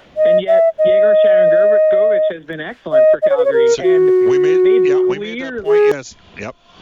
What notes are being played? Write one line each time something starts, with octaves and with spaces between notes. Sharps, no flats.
D#5
E5
D#5
D#5
D#5
C#5
B4
C#5
A#4
F#4
G#4